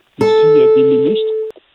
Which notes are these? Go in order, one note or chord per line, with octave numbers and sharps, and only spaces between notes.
A4